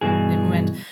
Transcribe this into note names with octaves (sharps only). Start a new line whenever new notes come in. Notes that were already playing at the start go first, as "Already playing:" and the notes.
G2 B2 E3 G#4